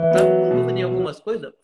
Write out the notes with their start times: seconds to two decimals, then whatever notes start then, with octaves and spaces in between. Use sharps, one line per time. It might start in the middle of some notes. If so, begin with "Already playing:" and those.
Already playing: E3
0.11 F#3 B3
0.51 B2
0.91 F#3